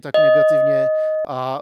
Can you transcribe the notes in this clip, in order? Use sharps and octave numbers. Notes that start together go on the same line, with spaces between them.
D#5